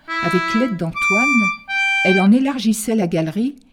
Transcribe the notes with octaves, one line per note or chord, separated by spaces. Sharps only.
E4
D6
G5